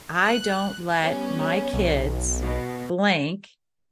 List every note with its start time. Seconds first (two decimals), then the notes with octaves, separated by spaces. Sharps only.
0.24 F#6
0.99 G3 B3 C#4
1.73 B1
2.42 B2